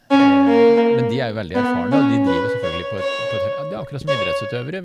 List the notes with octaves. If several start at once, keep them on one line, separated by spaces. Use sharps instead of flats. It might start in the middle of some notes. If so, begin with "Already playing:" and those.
C#4
A#3
B3
C#4
B4
C#5
C#5
C#5